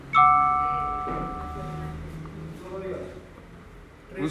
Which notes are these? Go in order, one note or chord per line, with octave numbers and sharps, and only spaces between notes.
F#5 D6 E6 C#7